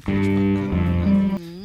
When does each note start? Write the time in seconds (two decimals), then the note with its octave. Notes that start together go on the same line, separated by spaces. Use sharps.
0.08 G2
0.72 F2
1.06 G3